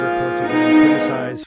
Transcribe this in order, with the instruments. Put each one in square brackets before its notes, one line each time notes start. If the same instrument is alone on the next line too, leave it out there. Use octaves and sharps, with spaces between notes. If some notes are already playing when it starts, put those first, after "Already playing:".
Already playing: [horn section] G#2 F3 A#3 F4 G#4
[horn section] A#2 F3 G#3 B3 [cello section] D#4